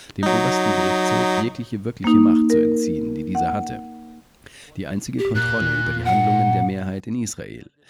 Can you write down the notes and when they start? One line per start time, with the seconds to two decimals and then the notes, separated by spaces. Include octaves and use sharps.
0.23 F#3 D#4
2.04 A#3 D#4
2.50 A#4
3.35 F#5
5.19 G4
5.35 A#2 F#6
6.05 F#5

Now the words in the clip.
dem obersten Gerichtshof jegliche wirkliche Macht zu entziehen, die dieser hatte die einzige Kontrolle über die Handlungen der Mehrheit in Israel,